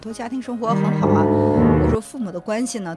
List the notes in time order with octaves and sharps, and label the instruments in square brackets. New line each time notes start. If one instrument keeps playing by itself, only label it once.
[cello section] D#3 G3
[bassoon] D2 [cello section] G#2
[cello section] D#2 B2